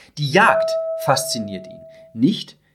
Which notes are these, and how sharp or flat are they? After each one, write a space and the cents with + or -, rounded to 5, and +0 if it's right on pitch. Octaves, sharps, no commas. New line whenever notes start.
E5 -25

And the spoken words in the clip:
Die Jagd fasziniert ihn, nicht